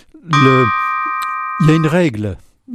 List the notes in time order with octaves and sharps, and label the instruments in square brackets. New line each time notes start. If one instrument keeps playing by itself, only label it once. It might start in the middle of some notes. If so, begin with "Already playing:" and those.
[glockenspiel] C6 D6 D#6 G6 A#6 D7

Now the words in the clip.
le, il y a une règle